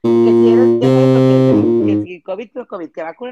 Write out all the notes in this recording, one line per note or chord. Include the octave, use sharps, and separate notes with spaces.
A#2
C3
G#2
A#2
G#2